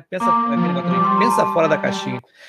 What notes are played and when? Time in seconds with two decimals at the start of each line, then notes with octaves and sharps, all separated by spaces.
0.20 A#3 A#5 D6
0.56 F3
0.84 F3
0.91 G3 D6
1.04 C6
1.18 A#5
1.31 A5 C6
1.62 G3
1.85 G3